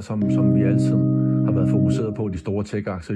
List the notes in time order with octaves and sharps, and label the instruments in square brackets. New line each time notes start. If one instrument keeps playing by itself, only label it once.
[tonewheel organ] C3 G3 D#4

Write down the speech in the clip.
som, som vi sammen har været fokuseret på, de store tech-aktier